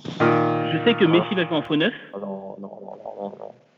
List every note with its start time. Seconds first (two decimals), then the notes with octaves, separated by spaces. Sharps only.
0.20 A#2 D#3